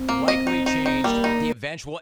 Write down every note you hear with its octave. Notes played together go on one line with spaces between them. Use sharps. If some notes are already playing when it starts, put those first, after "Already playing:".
Already playing: C4
A#3
D#5
D#4
D#4
D#4
G3 A#3
D#4